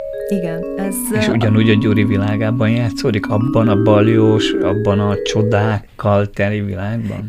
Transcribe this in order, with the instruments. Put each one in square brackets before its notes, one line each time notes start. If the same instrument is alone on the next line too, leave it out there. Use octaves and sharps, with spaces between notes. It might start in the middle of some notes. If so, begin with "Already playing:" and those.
Already playing: [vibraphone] C#5 D#5
G#4
A#4
C#4
B3
A#3
B3
C#4
C#4
B3
B3
C#4
B3
C#4
D#4
G4
E4
E4
G4
G4
G#4
A#4
B4
B4